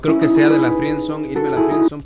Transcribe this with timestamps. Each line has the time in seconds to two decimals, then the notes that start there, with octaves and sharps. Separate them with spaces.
0.07 C#4 E4
0.21 D#4
0.35 G#4 B4
0.49 G#4 B4
1.35 F#4 A4
1.56 E4 G#4
1.71 D#4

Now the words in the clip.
creo que sea de la friendzone, irme a la friendzone